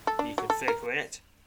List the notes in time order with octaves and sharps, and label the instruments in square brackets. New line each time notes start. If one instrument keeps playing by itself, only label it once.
[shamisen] A4
D4
F#3
A4
A#4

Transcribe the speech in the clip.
if you can figure it.